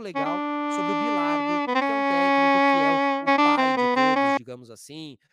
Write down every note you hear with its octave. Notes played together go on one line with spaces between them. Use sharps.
C#4
D4
B3
C4
C#4
C#4
D4
C4
B3
C4
C#4